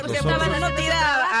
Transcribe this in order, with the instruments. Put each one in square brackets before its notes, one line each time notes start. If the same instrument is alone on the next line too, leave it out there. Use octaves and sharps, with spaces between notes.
[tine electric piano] C#2 [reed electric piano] D3 [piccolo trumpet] C#5